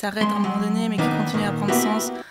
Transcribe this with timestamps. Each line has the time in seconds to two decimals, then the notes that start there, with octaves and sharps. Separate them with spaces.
0.21 G#3 C6
0.44 F#3
0.98 D#3 A#3 B3 D4 D#4
1.34 A#2 D#3
1.68 A#3 B3 E4 F#4 G4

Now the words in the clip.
s'arrête à un moment donné, mais qui continue à prendre sens